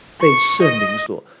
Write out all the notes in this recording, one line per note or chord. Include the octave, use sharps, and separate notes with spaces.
C#6
D#5